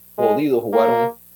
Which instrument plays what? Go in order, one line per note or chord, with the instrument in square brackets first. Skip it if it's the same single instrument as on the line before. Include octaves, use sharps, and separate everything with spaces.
[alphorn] G#3
A#3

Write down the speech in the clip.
podido jugar un,